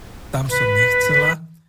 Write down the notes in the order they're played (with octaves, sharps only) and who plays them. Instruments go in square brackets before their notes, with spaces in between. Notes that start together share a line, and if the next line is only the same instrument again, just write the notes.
[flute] B4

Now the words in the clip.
tam som nechcela.